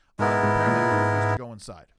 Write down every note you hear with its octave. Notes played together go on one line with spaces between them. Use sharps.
G#2 G#3 B3 E4 A#4
G#2
A#2
G#2